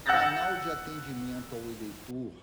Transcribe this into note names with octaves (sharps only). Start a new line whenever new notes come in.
F#5 E6 F#6 G6 A6 A#6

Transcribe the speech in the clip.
canal de atendimento ao eleitor,